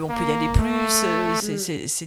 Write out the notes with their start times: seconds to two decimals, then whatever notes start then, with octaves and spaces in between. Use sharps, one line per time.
0.09 A#3
0.59 A3